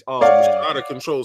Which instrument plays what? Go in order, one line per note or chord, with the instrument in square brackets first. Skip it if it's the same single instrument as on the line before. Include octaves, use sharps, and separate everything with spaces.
[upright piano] C#5 D5 F5 F#5